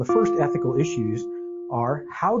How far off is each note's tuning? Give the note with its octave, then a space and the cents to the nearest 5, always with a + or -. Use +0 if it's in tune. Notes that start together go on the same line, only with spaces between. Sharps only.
F4 +0 D6 -10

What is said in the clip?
of the first ethical issues are how